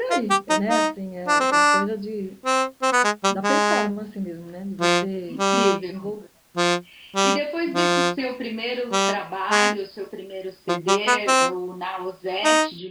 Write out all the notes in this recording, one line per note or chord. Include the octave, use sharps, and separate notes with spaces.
F4
G4
D#4
D#4
D4
C4
D4
C4
C4
B3
G#3
G3
G#3
F3
G3
F3
G3
F3
G3
G#3
F3
G3
B3
C4
D#4